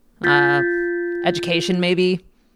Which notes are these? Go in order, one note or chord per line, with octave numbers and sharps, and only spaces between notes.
F4 G6 A6 B6